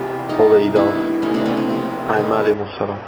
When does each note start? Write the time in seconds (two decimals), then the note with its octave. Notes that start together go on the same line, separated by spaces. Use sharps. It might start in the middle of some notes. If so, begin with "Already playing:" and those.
Already playing: C3 E3 G#3 B3 F4 G4
0.29 C3 F3 G#3 B3 D#4 F4
0.75 D#3 G3 B3 D4 E4
1.22 C3 E3 A3 C#4 D#4
1.34 C4 D4
1.45 B3 C#4
1.57 C4
1.69 C3 F3 A#3
2.16 D#3 G#3 B3